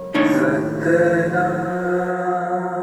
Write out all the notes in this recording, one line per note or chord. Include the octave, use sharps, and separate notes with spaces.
D#2 A2 D4 D#4 C#5